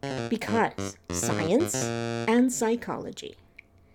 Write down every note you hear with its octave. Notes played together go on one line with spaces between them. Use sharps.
C#3
C3
A#2
G#2
G2
F2
A#2
G#2
G2
G#2
C3
A#2